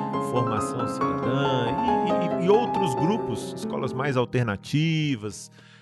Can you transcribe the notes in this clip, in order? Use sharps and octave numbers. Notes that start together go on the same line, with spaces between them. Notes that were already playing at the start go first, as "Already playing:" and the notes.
Already playing: C#3 G#3 C4 G#5 A5 C6
C#3 C6
C4 C6
E6
C#3 D#6
C4 E6
C#3 C#6
C4 C6
C#3 A5
C#3 A5
A5
G#3 G#5
C4 D#5
C3 E5
C3 G#5
G#5
C3 A5
F#3 A5
C3
F#3
A3
C3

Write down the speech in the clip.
formação cidadã e, e, e outros grupos, escolas mais alternativas,